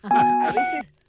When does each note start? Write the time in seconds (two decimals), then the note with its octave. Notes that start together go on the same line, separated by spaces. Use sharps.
0.11 B3 F#4 G#5
0.57 F#5